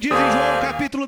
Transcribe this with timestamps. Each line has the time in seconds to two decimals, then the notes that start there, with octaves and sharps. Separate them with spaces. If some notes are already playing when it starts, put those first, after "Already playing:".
0.11 D#2 G4 A4 C5 D5 F5 G#5 D#6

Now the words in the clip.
diz em João capítulo